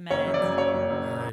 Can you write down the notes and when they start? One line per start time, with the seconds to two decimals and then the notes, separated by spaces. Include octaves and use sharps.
0.10 F#1 C#5
0.26 F#2
0.34 D5
0.42 F#2
0.58 F#1 C#5
0.74 F#1
0.90 F#1